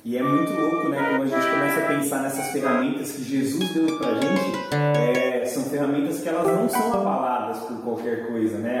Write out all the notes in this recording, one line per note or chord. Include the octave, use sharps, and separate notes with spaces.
D#5 D6
A#4 B4 D#5
E4 G4 D#5 E5
F#5 G5
E4 C5 C#5 D#6
G#5
D6
C#4
C#5
C5
B4
D3
C#5
C#5
G4 E5
F#5 G5 B5
G3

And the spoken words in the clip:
E é muito louco, né? Quando a gente começa a pensar nessas ferramentas que Jesus deu para a gente é, são ferramentas que elas não são abaladas por qualquer coisa, né?